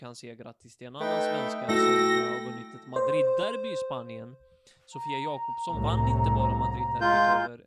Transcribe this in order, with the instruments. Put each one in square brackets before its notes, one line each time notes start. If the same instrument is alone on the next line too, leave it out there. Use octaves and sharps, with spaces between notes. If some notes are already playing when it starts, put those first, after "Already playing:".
[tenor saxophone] A3 [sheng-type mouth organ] D#4 B4 G5
[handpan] A3 E4 F#4 [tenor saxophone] A4 [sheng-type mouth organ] G5 [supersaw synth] A#6
[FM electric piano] C5
[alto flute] A#5
[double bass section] C2 A2 C3
[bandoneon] G#3 F4 G6